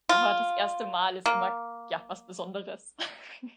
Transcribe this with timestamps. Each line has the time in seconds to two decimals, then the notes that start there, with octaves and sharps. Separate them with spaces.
0.09 F4
1.26 A#3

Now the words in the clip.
Aber das erste Mal ist immer ja was Besonderes.